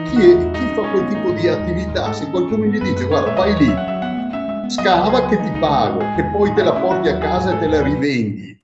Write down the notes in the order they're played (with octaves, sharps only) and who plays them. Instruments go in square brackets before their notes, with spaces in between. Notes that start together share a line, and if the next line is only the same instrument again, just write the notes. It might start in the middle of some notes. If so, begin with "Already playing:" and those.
Already playing: [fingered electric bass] E3 [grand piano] D#4
[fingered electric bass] C#2
[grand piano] F#4
[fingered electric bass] A3 [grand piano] E4
[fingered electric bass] E2
[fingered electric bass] G#3 [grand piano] D#4
[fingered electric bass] C#4
[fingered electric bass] G#3 [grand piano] C#4
[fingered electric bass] B3 [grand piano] D#4
[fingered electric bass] A3 [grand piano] D#4
[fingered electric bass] G#2
[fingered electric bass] G#3 [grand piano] D#4
[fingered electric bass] D#2
G#3
G#2
[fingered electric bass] A3 [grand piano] A4
[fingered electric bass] C#4
C#4
G#2
B3
[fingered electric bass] F#2 [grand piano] B4
[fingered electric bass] A3 [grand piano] B4
[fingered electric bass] C#4 [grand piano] C#5
[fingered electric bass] G#3 [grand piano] E5
[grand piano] D#5
[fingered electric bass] D#2 [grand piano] C#5
[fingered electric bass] F#3 [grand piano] C#5
[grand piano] E5
[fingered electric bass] C#4 [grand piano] F#5
[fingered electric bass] F#3 [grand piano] E5
[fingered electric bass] B3 [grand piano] F#5
[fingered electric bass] A3
[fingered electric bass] C#4 [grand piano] E5
[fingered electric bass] G#3 [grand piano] E5
[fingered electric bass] B3
[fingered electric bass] F#3 [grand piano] D#5
[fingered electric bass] C#2 [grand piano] B4
[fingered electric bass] F#3 [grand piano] G#4
[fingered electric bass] B3
[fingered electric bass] A3 [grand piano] D#4
[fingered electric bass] C#2 [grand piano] D#4
[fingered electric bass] G#3 [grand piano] D#4
[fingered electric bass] A2 [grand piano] F#4
[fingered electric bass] G#3 [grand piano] G#4
[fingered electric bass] E2
A3
[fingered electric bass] A2 [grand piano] D#4
[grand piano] F#4
[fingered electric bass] A3 [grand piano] E4
[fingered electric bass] C#4 [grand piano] E4
[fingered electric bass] F#3 [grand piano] F#4
[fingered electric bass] D#2
[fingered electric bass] F#3 [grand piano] G#4
[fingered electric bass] G#2
[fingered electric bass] A3 [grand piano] A4
[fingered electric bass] D#2
[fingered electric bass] F#3 [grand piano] B4